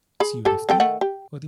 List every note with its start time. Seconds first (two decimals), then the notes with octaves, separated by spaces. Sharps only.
0.20 G#4 B5
0.45 G4 A4
0.69 C4 A4 G5
0.80 D#3 A3 F#5
1.01 G4